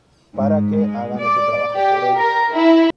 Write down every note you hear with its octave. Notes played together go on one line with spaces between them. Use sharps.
G#2
G#3
D5
G4
A#4
E4